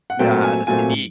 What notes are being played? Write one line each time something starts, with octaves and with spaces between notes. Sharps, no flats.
F#5
A#2 F#3 A3 C4 G5
G#5
A#2 F#3 A3 C4 G#5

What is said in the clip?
Ja, das geht nie, Nie.